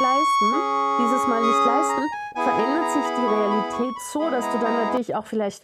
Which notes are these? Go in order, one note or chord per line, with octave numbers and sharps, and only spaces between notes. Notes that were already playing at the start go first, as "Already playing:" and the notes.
Already playing: C#6
C#4 G#4
D#6
A#5
G#5
B3 E4 G#4 G#5
A#5
A#5
B5
C#6
B5
C#6
B5
G#3 B3 E4 G#4 B5
A#5
A#5